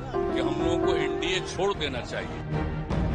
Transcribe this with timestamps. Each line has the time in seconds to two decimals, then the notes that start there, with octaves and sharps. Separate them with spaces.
0.14 F4 G4
0.29 E4 F#4
0.44 D#4 F4
0.60 E4 F#4
0.83 F4 G4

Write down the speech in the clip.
कि हम लोगों को एनडीए छोड़ देना चाहिए।